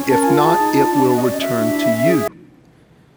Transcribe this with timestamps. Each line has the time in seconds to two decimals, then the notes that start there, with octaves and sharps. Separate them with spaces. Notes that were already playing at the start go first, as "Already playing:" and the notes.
Already playing: C#4
0.09 A#4 A5
0.21 F4 G#5
0.35 A5
0.41 G#4
0.58 D#4
0.74 F4
0.91 D4
1.07 F#4 A5
1.16 D#5
1.23 C#4 D5
1.32 D#5
1.40 F#4 E5
1.56 D4
1.72 E4
1.88 C#4
2.04 G#4